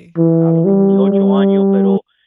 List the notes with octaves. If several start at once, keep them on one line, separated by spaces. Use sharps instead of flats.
E3
G3
G3